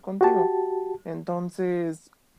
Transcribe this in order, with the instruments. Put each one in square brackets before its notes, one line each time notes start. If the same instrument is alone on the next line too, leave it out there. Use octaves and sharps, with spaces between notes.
[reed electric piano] F#4 G4 A5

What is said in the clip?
contigo. Entonces,